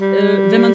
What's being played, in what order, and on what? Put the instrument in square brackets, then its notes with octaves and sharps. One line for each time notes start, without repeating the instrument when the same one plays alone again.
[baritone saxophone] G3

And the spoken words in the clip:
Äh, wenn man